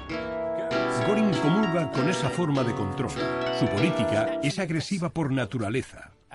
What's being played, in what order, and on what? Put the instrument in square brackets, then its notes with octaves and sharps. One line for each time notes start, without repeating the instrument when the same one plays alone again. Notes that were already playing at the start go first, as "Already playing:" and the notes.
Already playing: [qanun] C#5
E3 A#3 E4
B2 G3 C#4 E4 D5
C#5
F#3 C#4 E4 B5
A#5
B2 G3 A#3
A#5
C#3 F#3 B3
B2 F#3 C#4 E4
E5
F#5
D5
E3 G3 A#3 D4 E5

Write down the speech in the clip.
Göring comulga con esa forma de control. Su política es agresiva por naturaleza.